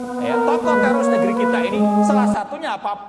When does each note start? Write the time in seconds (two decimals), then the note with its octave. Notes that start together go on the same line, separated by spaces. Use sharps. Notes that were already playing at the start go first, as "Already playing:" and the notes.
Already playing: B3
0.28 A#4
0.64 A#3 B4
0.75 G#3
0.81 A#3
1.00 C#5
1.36 B4
1.72 G#3 G#4